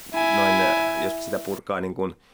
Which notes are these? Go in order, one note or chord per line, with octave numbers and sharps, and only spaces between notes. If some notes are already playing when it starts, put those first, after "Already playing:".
E4 G#5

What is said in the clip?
noin, jos sitä purkaa niin kuin